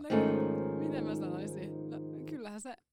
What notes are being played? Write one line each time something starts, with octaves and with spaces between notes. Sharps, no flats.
G#2 D#3 F3 A3 C#4